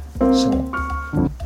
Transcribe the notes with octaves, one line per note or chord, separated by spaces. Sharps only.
A#3 C4
C#6 F6
F2 D3